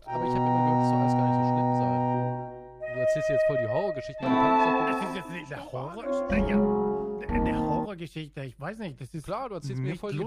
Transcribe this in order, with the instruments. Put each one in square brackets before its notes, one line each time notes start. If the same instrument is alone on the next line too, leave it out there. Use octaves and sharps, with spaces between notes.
[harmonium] B2 G5 A#5
[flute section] D#5
[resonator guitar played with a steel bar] A3 E4 [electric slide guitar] C4 [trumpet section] F#4 E5 [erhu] A5
[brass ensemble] C4 F4 C#5
[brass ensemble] C#3 F#3 [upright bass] G#3 A3
[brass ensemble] D#3 C4 A5 [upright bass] A#3